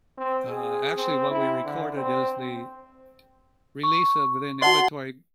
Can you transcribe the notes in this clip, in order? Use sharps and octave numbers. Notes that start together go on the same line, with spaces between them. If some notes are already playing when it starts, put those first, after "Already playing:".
C4
G#4
C4
E4
D3
C4
C#6
F#4 D#5 F#5 A5 C6 F#7